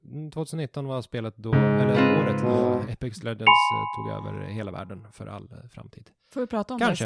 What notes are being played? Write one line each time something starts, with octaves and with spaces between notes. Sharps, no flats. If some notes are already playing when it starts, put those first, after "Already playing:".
G#2 C#3 G#3
C4 F4 B4
B2
G#5 B5 C6 C#7 F7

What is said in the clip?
2019 var spelet då, eller året då Apex Legends eh, tog över hela världen för all eh, framtid. Får vi prata om Kanske.